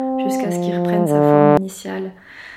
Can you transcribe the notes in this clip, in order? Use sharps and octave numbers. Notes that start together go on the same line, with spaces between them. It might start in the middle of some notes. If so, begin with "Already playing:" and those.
Already playing: C4
F3
D3